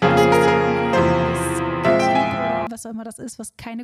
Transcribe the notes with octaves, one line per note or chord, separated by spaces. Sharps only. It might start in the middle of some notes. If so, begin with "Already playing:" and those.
F2 C#3 F3 A#3 G#4
G#4
A#4
G#4
A#4
E2 C3 F3 C5
A#2 F3 G#3 C4 E5
G5
G#5